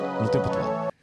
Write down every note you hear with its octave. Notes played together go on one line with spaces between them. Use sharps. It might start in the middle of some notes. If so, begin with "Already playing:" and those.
Already playing: C#3 F#3 B4 D#5
A2 E3 A4 C#5